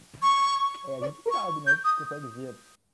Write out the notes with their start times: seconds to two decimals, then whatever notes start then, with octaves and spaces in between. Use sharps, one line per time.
0.22 C#6
1.31 C#6
1.67 G6
1.85 D#6